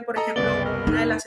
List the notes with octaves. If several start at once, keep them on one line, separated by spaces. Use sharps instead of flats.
A4 D#5 A#5
F#1 C2 B3 D5 G7
A#4
F1 D#4 F6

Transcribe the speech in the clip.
por ejemplo, o una de las